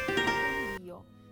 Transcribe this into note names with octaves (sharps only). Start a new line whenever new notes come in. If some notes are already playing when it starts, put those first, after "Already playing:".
Already playing: C5 D5
G4
A#4
A#4